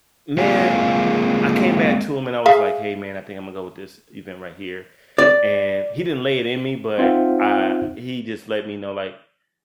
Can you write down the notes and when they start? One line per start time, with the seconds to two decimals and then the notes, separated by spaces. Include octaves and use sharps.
0.38 G#3 A#3 C4 F4 G#4
2.46 G#4 E5 F5
5.18 D5
6.98 C4 D#4 F4 C5 E5 F#5